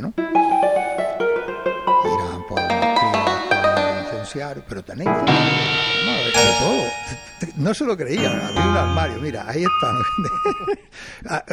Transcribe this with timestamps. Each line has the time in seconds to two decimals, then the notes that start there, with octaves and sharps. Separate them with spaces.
0.18 E4
0.35 G#5
0.51 G5
0.62 D5
0.76 F#5
0.98 E5
1.20 A#4
1.36 B4
1.48 C5
1.66 C5
1.87 B5
2.05 A4
2.57 G5
2.70 A#3
2.82 A#3
2.96 B5
3.14 A3
3.27 F#4
3.51 G5
3.64 D#5
3.77 D4
5.06 A#1 E4 G#4
5.28 B2 D3 D#4 A#4 A5
6.34 A#3 D5 F#5 G#5 A#5
8.17 G#1 G3 D#7 F7 G7
8.56 F2 F3 G#5 G6
9.66 D#6 D#7